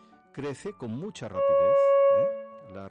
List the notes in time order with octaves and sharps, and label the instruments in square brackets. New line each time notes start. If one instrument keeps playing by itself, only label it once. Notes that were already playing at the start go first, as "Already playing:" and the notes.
[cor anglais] C#5